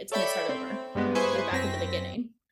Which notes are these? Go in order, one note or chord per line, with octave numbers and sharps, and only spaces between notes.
A4 C#5 D5 E5 G5 B5
C4
G2 G3 G#3 B3
E4 B4 C5 G#5 C#6 D#6
F#2 C4 A#6 B6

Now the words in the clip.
It's going to start over. Yeah. We're back at the beginning.